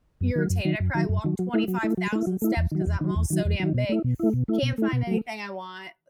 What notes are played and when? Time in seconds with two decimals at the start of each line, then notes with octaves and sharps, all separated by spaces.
0.21 F#2
0.35 D#3 F#3
0.50 F#2
0.65 D#3 F#3
0.80 F#2
0.95 D#3 F#3
1.09 F#2
1.24 D#3 F#3
1.39 F#3
1.54 A3 E4
1.68 F#3
1.83 A3 E4
1.97 F#3
2.13 A3 E4
2.27 F#3
2.42 A3 E4
2.57 E2
2.72 D#3 F#3
2.86 E2
3.01 D#3 F#3
3.16 E2
3.30 D#3 F#3
3.45 E2
3.60 D#3 F#3
3.74 B2
3.89 A3 E4
4.04 B2
4.19 A3 E4
4.33 B2
4.48 A3 E4
4.63 B2
4.78 A3 E4
4.93 B2
5.07 F#3 A3